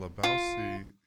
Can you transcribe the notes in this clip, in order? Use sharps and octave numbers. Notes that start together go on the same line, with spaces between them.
F4